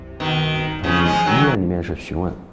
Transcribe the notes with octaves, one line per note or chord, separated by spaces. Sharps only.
B2 D#3
C#3 F3
F3 G#3
D#3 F#3